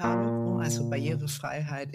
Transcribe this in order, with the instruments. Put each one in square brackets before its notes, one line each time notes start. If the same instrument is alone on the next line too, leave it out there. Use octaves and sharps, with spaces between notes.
[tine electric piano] A#2